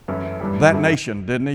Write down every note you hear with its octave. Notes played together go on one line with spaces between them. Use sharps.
F#2 E3 A3 C#4 E4
G2 E3 G3
F#3 C#4 E4 A4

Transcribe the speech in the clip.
that nation, didn't He?